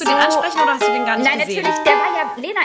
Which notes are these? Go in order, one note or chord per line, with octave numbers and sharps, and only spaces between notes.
G4 A4 A#4 G#5
B4 A#5 C#6
G#4 D#5 F5
D#4 A5 B5
G4 G#4 B4 A5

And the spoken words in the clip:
du den so ansprechen oder hast du den gar nicht Nein, gesehen? natürlich, der war ja, Lena,